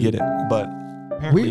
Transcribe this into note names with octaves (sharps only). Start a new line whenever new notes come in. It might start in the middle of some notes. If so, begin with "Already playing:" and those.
C#3 G3 E5 G5
D5